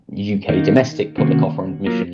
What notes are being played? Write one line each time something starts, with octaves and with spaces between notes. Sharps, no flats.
D#3 A#3 D#4
C3 D#3 A#3 C#4 F#4
F#3 A#3 F4 A#4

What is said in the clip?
UK domestic public offer and admission